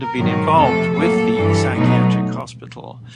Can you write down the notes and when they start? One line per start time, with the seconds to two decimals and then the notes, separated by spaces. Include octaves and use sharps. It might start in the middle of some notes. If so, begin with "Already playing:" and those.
Already playing: A#4
0.18 G#2 D#3 F#3
0.57 F2 C3 F3 A3 A4
0.95 A2 F#3 A#3 A4
1.35 G2 E3 G3
1.73 B2 F#3 A3 D#4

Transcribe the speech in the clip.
have been involved with the psychiatric hospital,